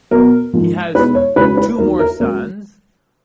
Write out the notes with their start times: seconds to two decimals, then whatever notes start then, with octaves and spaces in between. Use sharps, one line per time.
0.11 B2 F#3 B3 A#4
0.53 G#2 F3 A#3
0.94 B2 G#3 D#4 B4
1.15 C#5
1.36 C#2 C#3 F#3 C#4 B4
1.57 B4
1.78 D#2 D#3 F#3 A#3 D#4 A#4
1.99 A#4
2.20 C#2 C#3 F#3 A#3 A#4